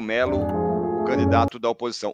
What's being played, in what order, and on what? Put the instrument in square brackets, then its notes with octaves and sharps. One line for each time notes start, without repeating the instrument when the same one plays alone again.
[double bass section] F2 G#2 [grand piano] D4
[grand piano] G#4
F3
A3
G#4
A3
[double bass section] F#2 A2 [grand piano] C#4
[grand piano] C#4